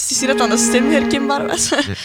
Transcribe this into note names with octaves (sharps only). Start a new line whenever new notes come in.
A#3 G#4